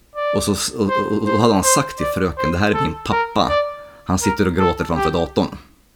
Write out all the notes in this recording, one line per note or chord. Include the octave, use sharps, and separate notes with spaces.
D5
C5
C5
C5
D5
C5
A4
A#4
D5
A#4
A4
G4